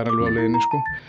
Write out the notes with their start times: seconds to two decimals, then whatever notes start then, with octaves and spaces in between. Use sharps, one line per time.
0.09 D6
0.26 A6
0.38 E4
0.54 A#5
0.71 A5
0.86 A6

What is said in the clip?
er alveg á leiðinni sko.